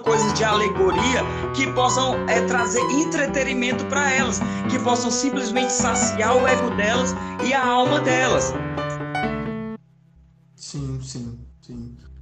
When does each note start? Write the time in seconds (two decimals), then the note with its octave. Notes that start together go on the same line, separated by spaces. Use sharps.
0.06 D3 B5
0.14 A5
0.22 B5
0.29 E2
0.51 F#3 C6
0.75 E2
0.92 A5
0.98 E2 B5
1.21 B2
1.43 B2
1.67 B2
1.77 C6
1.89 F#3 B5
2.12 F#2 C5
2.31 B4
2.35 F#3 C5
2.58 F#3 B5
2.77 C6
2.81 E3 B5
3.04 E3
3.27 G3
3.50 G3
3.72 G2
3.96 F#3
4.18 G2
4.41 G2
4.64 A2
4.87 B3
5.11 B3
5.33 G3
5.56 B3 G5
5.80 G2
5.94 F#5
6.02 G2 E5
6.24 B3
6.30 B4
6.39 C5
6.48 F#2 D5
6.71 F#2
6.94 F#2 C5
7.16 F#2
7.39 B3 B4
7.63 B3 B4
7.85 C3 D4
8.08 C3 E4
8.22 D5
8.31 E2 C5
8.54 D3
8.77 D3 D5
9.00 D3
9.15 F#5
9.23 A3 E5
9.46 A3